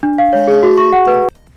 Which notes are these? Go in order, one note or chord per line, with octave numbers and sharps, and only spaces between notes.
D4
F5
C#5
G#4
F#4
C#6
F#5
B4